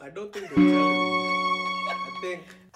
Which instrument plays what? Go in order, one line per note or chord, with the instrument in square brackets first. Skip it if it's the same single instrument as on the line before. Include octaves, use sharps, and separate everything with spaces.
[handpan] F#3 [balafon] D4 [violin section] C#6